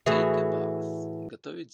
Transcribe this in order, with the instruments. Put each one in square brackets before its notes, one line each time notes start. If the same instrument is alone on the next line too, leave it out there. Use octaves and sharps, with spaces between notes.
[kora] A2 E3 F#4 G#4